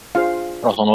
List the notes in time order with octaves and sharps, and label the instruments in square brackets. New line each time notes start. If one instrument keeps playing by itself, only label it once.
[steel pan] D4 F4 G#4 C5 F5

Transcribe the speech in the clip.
però sono